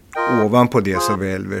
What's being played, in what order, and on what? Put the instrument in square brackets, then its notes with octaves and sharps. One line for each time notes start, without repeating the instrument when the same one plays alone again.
[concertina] F4 A#4 D#5 G5
F4 G#4 C5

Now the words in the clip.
ovanpå det så välver